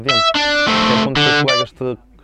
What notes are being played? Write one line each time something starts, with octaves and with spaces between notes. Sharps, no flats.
E5
D4
A3 C4
D3
D5